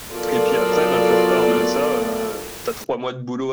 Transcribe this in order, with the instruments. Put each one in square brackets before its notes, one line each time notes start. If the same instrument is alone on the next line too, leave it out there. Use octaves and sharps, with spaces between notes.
[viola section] F#3 B3 F4 A4 A#4 D5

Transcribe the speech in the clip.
Et puis après, ben, tu repars de ça, euh, tu as trois mois de boulot